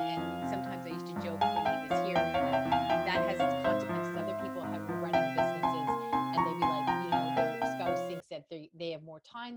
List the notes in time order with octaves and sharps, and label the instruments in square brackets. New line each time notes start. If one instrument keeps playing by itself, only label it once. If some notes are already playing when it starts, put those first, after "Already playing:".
Already playing: [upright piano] E3 F5 G#5
F2
C3
C4
F3
G2
G#3 F5 G#5
G#5
C4 E5 G5
F3 C#5 F5
E2 E5 G5
C#5 F5
C3
E5 G5
E2
F5 G#5
F3 E5 G5
E2 C5 E5
C3 C#5 F5
G#2 C5 E5
F3
G#2
C4
G#2
F3
C3 E5 G5
F3 E5 G5
C3 G#5 C6
A#3 G#5 C6
C3 G#5 C6
F3 A#5 C#6
C3 G#5 C6
F3 G5 A#5
C3 F5 G#5
A#3 E5 G5
C3 E5 G5
F3 C#5 F5